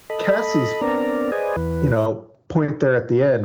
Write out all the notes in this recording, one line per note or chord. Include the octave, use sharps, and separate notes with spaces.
A4 D#5 B5
B3 C4 D4 A#4 D5 A#5
G#4 B4 C5 D5 D#5 G#5
E2 E3 B4